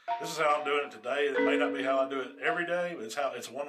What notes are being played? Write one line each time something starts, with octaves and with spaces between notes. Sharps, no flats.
F5 A#5
F#5
C#4 A4 B4
F5